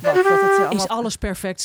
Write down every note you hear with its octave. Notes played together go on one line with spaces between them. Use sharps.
D5
F#4
G4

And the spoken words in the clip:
Wat? Dat het eh, Is alles perfect?